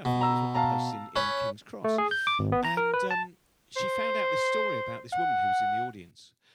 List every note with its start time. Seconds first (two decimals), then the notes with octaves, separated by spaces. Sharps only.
0.05 B2
0.21 A#5 E6
0.54 F5 A5 A#5
1.16 C#4 B4 C#5
1.84 A3
1.98 G#4
2.11 G6
2.27 D6
2.39 G#1
2.52 B3
2.65 A#5
2.77 A#4
2.94 B4
3.11 A5
3.76 C5
5.13 F#5